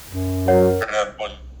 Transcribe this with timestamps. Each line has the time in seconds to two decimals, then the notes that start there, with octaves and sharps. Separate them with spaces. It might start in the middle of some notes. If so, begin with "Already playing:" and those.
0.11 F#2
0.48 F#3 A#4 C#5 F#5